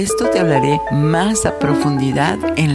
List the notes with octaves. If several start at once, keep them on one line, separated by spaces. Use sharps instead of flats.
A4
E4 C#5
A4
A5
A5
E5
A4
C#6
A4
D4 E5
C#4
C#6
E4
D4 F#4
D4
D4
F#4
E4 B4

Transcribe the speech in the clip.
esto te hablaré más a profundidad en